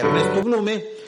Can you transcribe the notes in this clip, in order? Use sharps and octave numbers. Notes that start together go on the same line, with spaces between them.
G2 D3 F#3 A4
B4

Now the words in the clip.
Ernesto Blume,